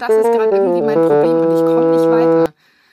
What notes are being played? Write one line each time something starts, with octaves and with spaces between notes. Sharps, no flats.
A3
A#3
A3
G3
F3
D3
E3
D3
E3